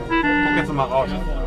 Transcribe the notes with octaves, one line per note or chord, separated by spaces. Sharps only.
E4
D4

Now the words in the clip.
Guck jetzt nochmal raus.